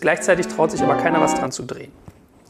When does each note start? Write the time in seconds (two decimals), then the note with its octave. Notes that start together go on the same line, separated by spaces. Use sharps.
0.14 A3 F#4
0.78 B2 B3 C#4 G4 C5 D5 G5
1.09 F#3 D#4 F4 C#5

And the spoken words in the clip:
Gleichzeitig traut sich aber keiner was dran zu drehen.